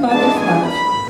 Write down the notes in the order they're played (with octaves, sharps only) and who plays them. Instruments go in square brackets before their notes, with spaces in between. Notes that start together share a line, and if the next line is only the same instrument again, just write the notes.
[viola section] E3 G#3 D4 A5
G#5
B5